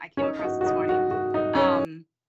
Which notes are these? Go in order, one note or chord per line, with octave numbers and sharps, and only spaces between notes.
C#4
D#4
D#4
F#4
F#4
D#4
F#4
F#4
D#4
C#4